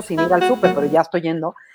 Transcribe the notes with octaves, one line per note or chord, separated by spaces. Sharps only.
G#3 B3 E4
F#4
F#3 A#3 F#4